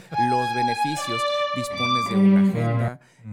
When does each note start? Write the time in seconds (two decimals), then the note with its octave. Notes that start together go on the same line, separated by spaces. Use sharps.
0.13 G#5
0.99 D5
1.75 D6
2.13 G3
2.54 A#2